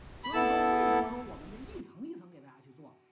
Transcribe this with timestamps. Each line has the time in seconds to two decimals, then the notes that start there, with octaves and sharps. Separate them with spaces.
0.24 B5
0.33 B3 E4 A4 A5